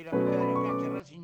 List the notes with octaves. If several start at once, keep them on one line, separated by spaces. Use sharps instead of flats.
B2 F#3 A3 C#4 B4
D5
B5
C#6
D6